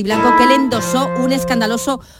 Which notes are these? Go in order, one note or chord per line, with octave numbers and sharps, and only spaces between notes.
A#3 D#4 E4 A4
F3 C5